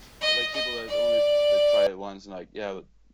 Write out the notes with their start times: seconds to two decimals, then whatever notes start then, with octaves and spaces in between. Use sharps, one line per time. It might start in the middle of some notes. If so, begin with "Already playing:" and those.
0.21 D#5
0.54 D#5
0.88 D5